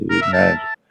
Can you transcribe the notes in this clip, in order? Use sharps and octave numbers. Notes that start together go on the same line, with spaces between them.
A#4
E5
A5